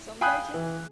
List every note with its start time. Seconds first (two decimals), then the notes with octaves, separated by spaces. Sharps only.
0.21 F5 G5 G#5 B5 D#6 F#6
0.54 E3